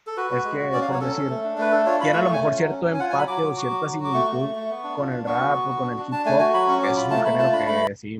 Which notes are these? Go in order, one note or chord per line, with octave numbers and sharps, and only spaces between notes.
A4
F#4 B4
F#4
G#3
F#4
C#4 D5
F5
F#3
C#5
C#4 A4
C#4
A3
D4
A3 B4
D4 A4
F4 C#5
F4 B5
A3 C#6
C#6
A3 G#5
C#4
F#3
C#4
C#4
G#5
F4 F#5
G#5
F#3 B5
F#3 D6
F#3
F#4
F#3
F#3
F#4 D6
A3 C#6
A3
A3
A3
B3
D4
F4
D4
B3 C#6
F#4
B3
F#4
D4
D4
D4 A5
A3 G#5
F#4 G#5
F#3 B5
C#4 C#6
F#3 D6
F4 B5
A3 A5
A3 B5
F4 A5
D4 B5
A3 B5